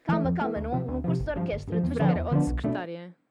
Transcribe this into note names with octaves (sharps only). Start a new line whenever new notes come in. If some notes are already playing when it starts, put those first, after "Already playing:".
E3 A3
F2
E3 A3
D2
C3 F3
D2
C3 F3
G1
G2 F3
G1
G2 F3
E2
D3 F3 B3 D4
E2
D3 F3 B3 D4
B1
B2 A3 D4